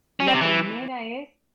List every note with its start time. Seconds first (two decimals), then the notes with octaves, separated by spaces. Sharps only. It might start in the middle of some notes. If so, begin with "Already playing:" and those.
0.20 C#4
0.27 C4
0.34 C3
0.41 E3